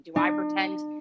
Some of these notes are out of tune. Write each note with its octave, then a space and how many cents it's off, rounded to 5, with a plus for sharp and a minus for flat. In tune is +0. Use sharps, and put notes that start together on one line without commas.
D4 +45